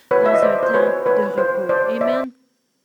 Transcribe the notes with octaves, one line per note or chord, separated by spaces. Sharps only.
B4 C#5
E5
D#5
C5 D5
C5
B4 C#5
B4 C#5
C5
C5 D5
D5 E5